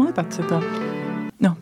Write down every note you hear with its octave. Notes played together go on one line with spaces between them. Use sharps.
B2
F#3 A3
B2 G4
F#3 A3 A4
D3 B4
F#3 A3 D4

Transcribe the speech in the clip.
mõõdad seda noh,